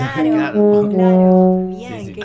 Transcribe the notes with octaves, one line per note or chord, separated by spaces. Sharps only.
D#4
G#3
F#3